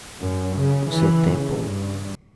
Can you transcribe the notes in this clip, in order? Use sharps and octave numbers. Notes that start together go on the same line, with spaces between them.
F#2
C#3
E3
C#3
G2